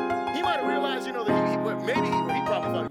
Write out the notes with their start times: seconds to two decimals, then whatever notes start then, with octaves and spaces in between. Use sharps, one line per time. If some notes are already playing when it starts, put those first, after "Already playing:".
Already playing: G3 C4 F4 G#4 G#5
0.10 F5
0.27 G#5
0.44 G#5
0.61 G3 C4 F4 G#4
1.28 C3 F3 G#3 D#4
1.95 C3 F3 G#3 D#4 A#5
2.12 A#5
2.29 G5
2.46 D#5
2.63 A#2 G#3 C4 F4 D#5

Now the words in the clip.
He might have realized, you know, that he, he maybe he, he probably thought he